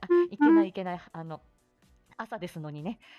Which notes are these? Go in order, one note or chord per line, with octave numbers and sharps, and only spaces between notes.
F4
D4
E4